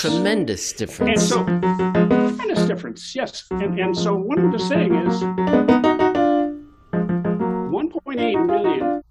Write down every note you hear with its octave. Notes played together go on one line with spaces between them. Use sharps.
A#3 D4
G#3 B3
F3 G#3
F#3
F3
F#3
F#3
F3 G#3
G#3 B3
F3 G#3
F#3
F3
F#3
F3 G#3
F3
F#3
F#3
F3 G#3
F#3 A#3
F#3 A#3
F#3
F#3
D4
G#3 B3
B3 D#4
D#4 F#4
D#4 F#4
D4 F4
F3 G#3
F3
F3 G#3
F#3 A#3
D4 F4
D#4 F#4
F4 G#4
D#4 F#4
D4 F4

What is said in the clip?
Tremendous difference. And so tremendous difference, yes. And, and so what I'm just saying is 1.8 million